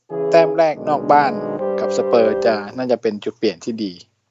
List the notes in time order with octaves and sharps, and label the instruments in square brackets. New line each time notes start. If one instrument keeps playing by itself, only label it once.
[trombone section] C#3 E3 G#4
B1 B2 D#3 G#3 D4
G2 G3 G4 C5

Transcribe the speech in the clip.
แต้มแรกนอกบ้านกับสเปอร์จะน่าจะเป็นจุดเปลี่ยนที่ดี